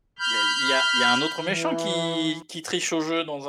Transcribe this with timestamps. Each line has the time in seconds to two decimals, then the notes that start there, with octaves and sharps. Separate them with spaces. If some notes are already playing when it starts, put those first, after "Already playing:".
0.19 B5 F6 G6
1.42 E3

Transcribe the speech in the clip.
Il y a, il y a un autre méchant qui, qui triche au jeu dans